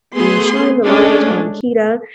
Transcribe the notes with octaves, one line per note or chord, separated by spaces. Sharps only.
A3 B3 G#4 C6
G#3 A3 C#4 D4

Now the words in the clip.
we shine the light on Kita.